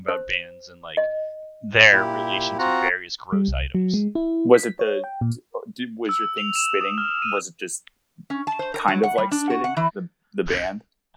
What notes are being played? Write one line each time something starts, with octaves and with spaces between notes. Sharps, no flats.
C5
D#5
A#2 E4 G4
C4 F4 F#4 F#5 A#5
G3
C2
F#3
G#3
E4
B6
C#5
G5
A#2
E6
F7
E7
D#6
F6
D#7
C#4
A5
C5
A#4
F#3
F#5
G3
D4
F#4
F#5
E3